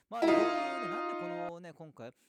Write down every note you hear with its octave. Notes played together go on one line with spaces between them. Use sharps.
E4
D#4 F4